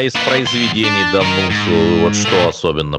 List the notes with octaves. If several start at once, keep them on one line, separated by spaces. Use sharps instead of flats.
A#3 B4
E2 C6
D4
D#3 A#4
G#2
A#2 A3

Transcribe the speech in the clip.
из произведений Даннунцу вы вот что особенно